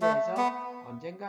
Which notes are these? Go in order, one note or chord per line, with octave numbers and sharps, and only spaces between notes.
A3
B3